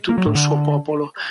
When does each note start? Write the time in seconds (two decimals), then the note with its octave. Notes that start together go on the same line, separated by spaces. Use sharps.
0.09 A#3
0.18 F#3
0.26 A2
0.35 D3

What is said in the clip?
tutto il suo popolo